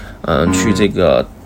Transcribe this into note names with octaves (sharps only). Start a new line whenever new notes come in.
F#2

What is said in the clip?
嗯，去这个